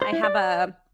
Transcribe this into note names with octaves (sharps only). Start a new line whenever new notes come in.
C5
E4
D5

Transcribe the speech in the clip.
i have a